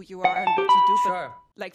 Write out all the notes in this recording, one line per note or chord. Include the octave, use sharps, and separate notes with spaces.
F#5
F#5
A5
G4
B5